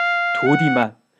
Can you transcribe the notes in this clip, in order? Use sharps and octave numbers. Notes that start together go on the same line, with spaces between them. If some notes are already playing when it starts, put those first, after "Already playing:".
Already playing: F5
F#5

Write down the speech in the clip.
徒弟们，